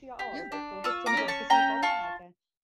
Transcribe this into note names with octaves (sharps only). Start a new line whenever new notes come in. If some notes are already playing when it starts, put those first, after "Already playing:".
G4
D4
F4 C#6 E6
A#5 D6
C#4
A5 C#6
C#4 G5 A#5
F4 A5 C#6